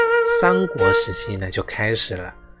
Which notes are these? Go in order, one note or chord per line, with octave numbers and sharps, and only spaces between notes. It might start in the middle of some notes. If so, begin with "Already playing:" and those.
Already playing: A#4
A#4